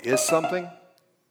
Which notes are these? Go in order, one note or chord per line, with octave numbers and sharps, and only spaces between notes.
D#5
E5
F5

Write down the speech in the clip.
is something,